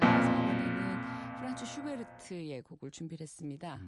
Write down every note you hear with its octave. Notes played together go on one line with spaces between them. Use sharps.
B1 F2 A#2 F3